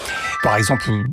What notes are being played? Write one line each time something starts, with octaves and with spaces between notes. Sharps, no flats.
G6
E6
B6
D6
A6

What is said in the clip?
Par exemple,